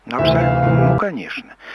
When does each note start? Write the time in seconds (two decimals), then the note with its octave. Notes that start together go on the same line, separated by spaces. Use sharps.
0.19 D2 C3 E3 E5
0.40 F5
0.62 D2 C3 E3 F5
0.77 G4